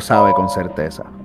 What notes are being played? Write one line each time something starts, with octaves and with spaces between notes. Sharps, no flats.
C#5 D5 F5 A#5 B5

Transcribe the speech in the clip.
sabe con certeza.